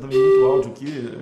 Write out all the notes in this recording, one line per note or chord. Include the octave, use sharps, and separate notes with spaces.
G4